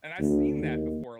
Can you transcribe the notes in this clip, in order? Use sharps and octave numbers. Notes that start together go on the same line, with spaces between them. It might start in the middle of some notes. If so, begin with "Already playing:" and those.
D2
D#2